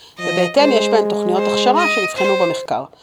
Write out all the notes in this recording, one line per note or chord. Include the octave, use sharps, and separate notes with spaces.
F3 D#5
G#3 C5
C5
D#5
C5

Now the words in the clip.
ובהתאם יש בהן תוכניות הכשרה שנבחנו במחקר.